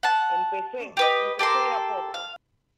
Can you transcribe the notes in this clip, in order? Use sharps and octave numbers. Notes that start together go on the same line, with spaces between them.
F#5 A5
G4 B4 D#5
G4 A4 A#4 C6
F5